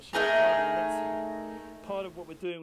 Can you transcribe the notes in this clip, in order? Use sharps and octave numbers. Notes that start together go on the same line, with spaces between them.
A3 D#4 G#4 A#4